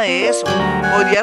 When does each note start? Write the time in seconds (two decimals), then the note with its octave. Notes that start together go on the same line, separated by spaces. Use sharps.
0.07 C4
0.22 F4 A#4 D5
0.46 F#3 G3 F#4 G4 G#5
0.59 D2 A#5
0.83 F#5 G#5
0.98 B3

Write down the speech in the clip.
de eso. Podría